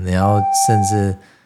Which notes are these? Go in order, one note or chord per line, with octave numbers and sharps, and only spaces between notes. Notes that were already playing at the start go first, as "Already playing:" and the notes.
G5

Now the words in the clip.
你要甚至